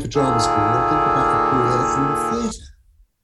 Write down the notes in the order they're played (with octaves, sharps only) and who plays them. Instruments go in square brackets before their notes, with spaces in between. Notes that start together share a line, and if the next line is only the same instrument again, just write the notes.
[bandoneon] A#2 D#3 A#3 G#4 A4